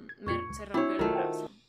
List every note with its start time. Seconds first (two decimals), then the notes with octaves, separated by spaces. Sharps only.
0.09 G#6
0.26 F2 A#2 C#6 G#6 C#7
0.50 C#2
0.74 C4 D4 E4 F#4 C#5 D6
0.99 B1 D#3 A3 F4 F#4
1.15 C5 F#5 G5